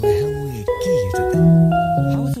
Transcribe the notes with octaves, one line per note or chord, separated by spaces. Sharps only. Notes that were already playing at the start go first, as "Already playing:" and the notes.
G#4
B4
F#4
E3
F5
C#3